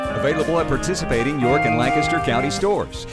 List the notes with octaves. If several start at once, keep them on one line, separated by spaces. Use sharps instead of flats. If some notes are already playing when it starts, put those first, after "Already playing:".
Already playing: C4 D5
G#3
F4
D#3
G#3
G4
G4
D#3 F5
D#3
G4 F5
G4
G3 F5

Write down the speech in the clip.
Available at participating York and Lancaster County stores.